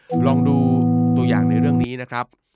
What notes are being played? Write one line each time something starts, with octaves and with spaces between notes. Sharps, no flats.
A2 E3 B3